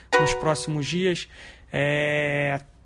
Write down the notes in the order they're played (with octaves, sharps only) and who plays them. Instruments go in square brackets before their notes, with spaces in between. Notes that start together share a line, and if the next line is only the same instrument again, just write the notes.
[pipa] F#4 B4 A#5